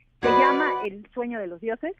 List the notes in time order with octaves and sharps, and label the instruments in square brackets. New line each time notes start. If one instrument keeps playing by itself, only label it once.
[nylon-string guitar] F#4 C5 D#5 [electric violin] B4 D5 [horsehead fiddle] F#5 [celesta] B5 G#6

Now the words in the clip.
Se llama El sueño de los dioses.